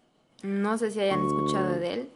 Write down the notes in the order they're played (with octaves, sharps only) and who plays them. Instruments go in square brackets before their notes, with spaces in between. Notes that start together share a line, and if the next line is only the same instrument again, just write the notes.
[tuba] D2 [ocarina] C#6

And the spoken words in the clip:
No sé si hayan escuchado de él.